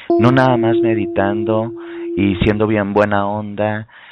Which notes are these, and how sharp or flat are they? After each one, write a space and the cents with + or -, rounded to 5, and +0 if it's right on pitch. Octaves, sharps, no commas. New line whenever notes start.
F4 -40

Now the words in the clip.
no nada más meditando y siendo bien buena onda